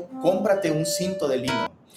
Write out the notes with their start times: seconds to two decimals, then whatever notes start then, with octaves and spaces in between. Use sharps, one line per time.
0.10 C4
0.52 D5
1.47 E4 A#4 B4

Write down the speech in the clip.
cómprate un cinto de lino,